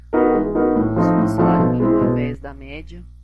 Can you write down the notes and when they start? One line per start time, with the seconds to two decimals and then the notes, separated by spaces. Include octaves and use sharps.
0.13 B3 D#4 F#4 A#4
0.34 G#3
0.55 B3 D#4 F#4 A#4
0.76 A2
0.96 F3 A3 C4 D#4
1.18 A2
1.38 F3 A3 C4 D#4
1.59 B2
1.80 G#3 C4 E4
2.01 B2